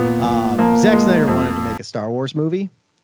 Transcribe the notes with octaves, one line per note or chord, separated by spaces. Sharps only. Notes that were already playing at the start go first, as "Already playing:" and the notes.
Already playing: A#2 B3
A#2
F3 A#3
G#3
F2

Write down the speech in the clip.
Um, Zack Snyder wanted to make a Star Wars movie,